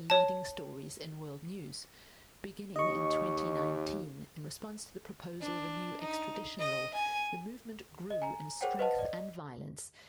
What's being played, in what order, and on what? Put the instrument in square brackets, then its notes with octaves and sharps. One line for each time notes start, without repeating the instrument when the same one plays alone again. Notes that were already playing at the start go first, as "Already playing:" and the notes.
[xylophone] C#5 A5
[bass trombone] D#2 [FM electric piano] D#5 C#6
[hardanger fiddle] D4
D#4
D#5
G#5
[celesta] D#5
G#5 A#5
G#4 A#4 C5 C#5 F#5 G5
B4 C5 D#5 F5 F#5 A5
D5 D#5